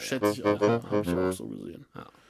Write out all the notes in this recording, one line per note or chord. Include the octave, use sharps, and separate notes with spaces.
G#2
G#2
G#2
A#2
G#2
F2
F#2